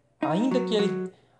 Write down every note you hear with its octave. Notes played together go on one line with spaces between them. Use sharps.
D#4
F#3
F#3